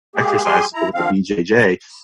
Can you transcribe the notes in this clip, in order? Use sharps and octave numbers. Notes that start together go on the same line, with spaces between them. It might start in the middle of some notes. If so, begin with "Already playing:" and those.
G#3 A#3 G4 G#4
G3 G4 G#4 G#5 C6
E4 A#5
D3 D#3 F3 C4 F5